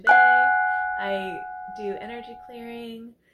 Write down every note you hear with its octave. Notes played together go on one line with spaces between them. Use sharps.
F#5 G#5 F#6